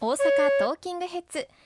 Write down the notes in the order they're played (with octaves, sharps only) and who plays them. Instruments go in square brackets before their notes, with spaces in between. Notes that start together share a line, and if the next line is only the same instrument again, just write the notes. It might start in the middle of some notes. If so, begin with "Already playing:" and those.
[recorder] C#5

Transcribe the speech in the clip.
大阪トーキングヘッズ、